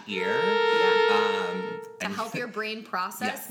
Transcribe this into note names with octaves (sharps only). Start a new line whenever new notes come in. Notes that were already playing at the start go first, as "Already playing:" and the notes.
A4 A#4